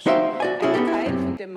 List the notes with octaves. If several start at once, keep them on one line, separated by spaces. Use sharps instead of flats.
D#4 F#4 C5 E5 F5 G5
F#4 D5 G#5
C3 C#4 E4 F#4 G#4
B3 C4 D#4 G4 A4
E4
F#2 C3